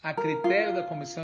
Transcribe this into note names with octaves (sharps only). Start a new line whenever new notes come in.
A#4
F4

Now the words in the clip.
a critério da Comissão